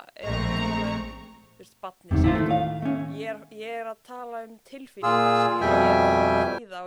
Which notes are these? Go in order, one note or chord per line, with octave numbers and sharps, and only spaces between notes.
A#1 G#3 A3 C4 A#5 C#6
G1 E2 G#2 C3 D#3
A2 D#3 E4 F4 C5
A3
F5
A3 C#4
A#2 F4 G#4 E6
F2 B2 G3 E5 G5 G#5